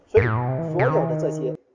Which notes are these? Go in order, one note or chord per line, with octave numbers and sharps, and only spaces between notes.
G2
B2
A2
B2
C3
E3
D#3
C3
D#3
E3
D#3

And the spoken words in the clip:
所以所有的这些